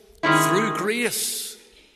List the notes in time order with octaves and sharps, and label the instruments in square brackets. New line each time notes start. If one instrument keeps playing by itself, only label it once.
[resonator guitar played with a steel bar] D#3 G#3 C#4 E4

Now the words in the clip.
through grace.